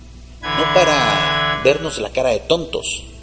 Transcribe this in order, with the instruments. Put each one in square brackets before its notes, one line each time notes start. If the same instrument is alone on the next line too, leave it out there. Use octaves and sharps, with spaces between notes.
[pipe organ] D3 E3 B4 G#6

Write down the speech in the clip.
no para vernos la cara de tontos,